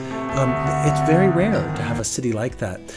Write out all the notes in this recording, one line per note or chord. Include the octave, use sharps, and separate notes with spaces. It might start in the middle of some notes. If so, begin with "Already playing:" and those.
Already playing: C3
A3
A3
D2
D3
D3
D3
G#2
G#2
D#3
A#3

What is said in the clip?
Um, it's very rare to have a city like that.